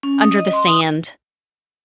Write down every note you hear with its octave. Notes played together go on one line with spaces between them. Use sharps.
C#4
D#6
D#5
C6
D#6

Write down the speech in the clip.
under the sand.